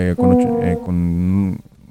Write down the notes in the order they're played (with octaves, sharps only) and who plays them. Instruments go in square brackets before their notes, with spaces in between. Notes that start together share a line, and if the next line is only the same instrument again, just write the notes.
[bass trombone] B3
A#3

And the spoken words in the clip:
con, ocho, eh, con,